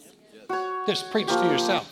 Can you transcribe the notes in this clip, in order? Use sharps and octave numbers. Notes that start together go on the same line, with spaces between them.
F#4 C#5
F3 A#3 G4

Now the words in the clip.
Just preach to yourself.